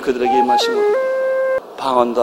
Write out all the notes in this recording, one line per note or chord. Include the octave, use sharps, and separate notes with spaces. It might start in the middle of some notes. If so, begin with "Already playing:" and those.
G5
G#5
G#5
A#4
G#4
C5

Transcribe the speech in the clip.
그들에게 임하심으로 방언도